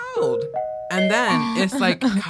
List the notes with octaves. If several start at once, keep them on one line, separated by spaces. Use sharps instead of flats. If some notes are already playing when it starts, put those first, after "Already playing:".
A#4 C5
D#5 F#5
C#5 D#5 C7 G7
A5 B5 C#6 D6 D7